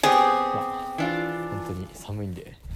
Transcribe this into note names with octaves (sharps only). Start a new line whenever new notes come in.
B3 C4 G4 G#4
E3 D4 F4